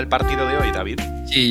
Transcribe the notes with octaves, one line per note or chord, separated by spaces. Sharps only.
G4